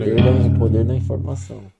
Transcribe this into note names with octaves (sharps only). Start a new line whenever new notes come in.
F#2 C3 G#3